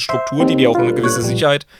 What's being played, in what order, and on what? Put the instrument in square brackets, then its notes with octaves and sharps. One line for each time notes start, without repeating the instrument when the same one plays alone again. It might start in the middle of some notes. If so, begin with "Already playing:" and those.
[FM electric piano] C5 [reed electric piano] E5 C6
[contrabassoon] D#2 [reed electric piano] C4
[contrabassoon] G1 [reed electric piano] F4 B4
[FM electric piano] A#2 C#5 F#6
A#1 G3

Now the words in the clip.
Struktur, die dir auch eine gewisse Sicherheit